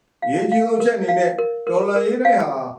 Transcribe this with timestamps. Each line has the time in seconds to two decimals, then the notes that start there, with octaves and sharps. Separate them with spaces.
0.22 F5
0.52 F5
0.80 A#4
1.09 F5
1.39 A#4
1.67 A#4
1.96 A#4
2.25 F5